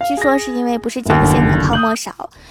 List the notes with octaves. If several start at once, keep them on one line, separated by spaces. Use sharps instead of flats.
F5
G#4 A#6
G1 D#2
F#1 D3
D#6 G6 F#7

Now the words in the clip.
据说是因为不是碱性的，泡沫少。